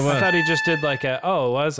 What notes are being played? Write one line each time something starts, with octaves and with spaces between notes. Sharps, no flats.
A5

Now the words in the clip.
it was. I thought he just did like a. Oh, it was.